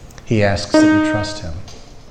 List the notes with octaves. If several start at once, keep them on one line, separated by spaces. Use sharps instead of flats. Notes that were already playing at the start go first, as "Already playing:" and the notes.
D#4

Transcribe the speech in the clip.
He asks that you trust Him.